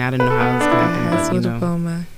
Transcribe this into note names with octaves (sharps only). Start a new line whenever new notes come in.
B4
A4
B3
D4
E4
D4
E4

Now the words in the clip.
I didn't know how it was gonna happen, high but school you know, diploma.